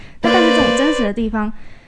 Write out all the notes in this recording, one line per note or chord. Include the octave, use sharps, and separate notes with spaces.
A#3 B4 C5 D5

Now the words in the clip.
那但是这种真实的地方，